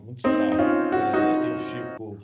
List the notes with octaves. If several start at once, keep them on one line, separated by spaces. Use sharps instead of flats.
C4 D#4
D#4
C#4 F4
F#4
D#4 F#4